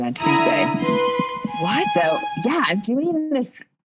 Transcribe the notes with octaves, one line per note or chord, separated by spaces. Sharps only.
D3 E4 A#5 D#6
B4 C6
G#5